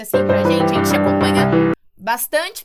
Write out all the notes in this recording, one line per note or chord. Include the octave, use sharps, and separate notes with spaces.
G2 C5
G2 C5
E3 B4
E3 G4
G2 D4
G2
G2
G2
C2
E3